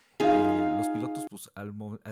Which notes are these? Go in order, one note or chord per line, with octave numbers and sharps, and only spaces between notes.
D#4 F4 G#4 F5